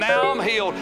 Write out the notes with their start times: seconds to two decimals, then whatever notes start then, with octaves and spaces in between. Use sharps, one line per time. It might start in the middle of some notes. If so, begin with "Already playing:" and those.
0.09 C#5
0.16 A#4
0.23 G4